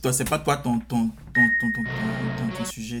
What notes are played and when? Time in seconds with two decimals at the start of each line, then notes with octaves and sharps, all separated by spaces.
1.35 A#6
1.86 C3 F#3 A3
2.51 F#3 C#5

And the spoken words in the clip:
toi, c'est pas toi ton, ton, ton, ton, ton, ton, ton, sujet